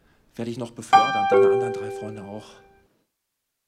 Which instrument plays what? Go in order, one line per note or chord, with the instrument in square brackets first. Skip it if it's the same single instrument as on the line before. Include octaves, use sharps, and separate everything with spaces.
[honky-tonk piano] G5 [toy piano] D6
[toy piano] G4 B4